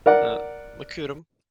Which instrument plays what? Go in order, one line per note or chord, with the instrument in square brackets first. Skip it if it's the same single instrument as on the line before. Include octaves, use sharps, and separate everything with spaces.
[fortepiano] A#4 D5 F#5